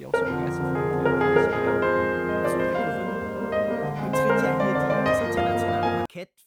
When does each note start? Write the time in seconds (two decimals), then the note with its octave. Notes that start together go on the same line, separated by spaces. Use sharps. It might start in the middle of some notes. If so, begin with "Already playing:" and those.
0.13 F2 A#4
0.29 D3 F3 C4
0.44 F2
0.60 D3 F3 C4
0.75 F2 G#4
0.91 D3 F3 C4
1.05 F2 A#4
1.21 D3 F3 C4 G#4
1.36 G#2 A#4
1.52 F3 C4 G#4
1.67 G#2 A#4
1.82 F3 C4 C5
1.99 G#2
2.13 F3 C4
2.29 G#2 D#5
2.44 F3 C4 D5
2.59 G#2 C5
2.75 G3 A#3 F5
2.90 G#2
3.06 G3 A#3
3.22 G#2
3.36 G3 A#3
3.52 G#2 D#5
3.68 G3 A#3
3.82 D3
3.99 G#3 C4
4.13 D3 C5
4.29 G#3 C4 A#4
4.44 D3 C5
4.59 G#3 C4 D5
4.75 D3 D5
4.90 G#3 C4 D5
5.06 G2 D#5
5.21 F3 A#3
5.37 G2 F5
5.51 F3 A#3
5.68 G2 F5
5.83 F3 A#3 G#5